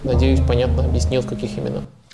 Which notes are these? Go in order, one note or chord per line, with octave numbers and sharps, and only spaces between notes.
C4
F1 D#2 A#2 A#3
C3 C4
F1 D#2 A#2 A#3
G#2 G#3